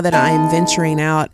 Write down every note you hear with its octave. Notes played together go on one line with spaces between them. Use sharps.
E2 D#4 D#5 A5